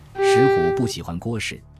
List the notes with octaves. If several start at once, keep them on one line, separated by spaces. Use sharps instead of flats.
G4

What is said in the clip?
石虎不喜欢郭氏，